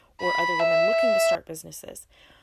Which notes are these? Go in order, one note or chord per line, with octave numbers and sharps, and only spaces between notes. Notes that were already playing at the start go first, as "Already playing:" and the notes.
B5
E5